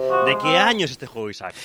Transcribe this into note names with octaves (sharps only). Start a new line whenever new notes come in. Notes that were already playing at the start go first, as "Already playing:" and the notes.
Already playing: C3
F3 F#4
G#3
C4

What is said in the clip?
ser. ¿De qué año es este juego, Isaac?